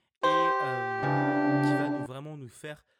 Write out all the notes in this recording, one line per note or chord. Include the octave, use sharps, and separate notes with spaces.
G4 C5
C#3 E3 F3 D4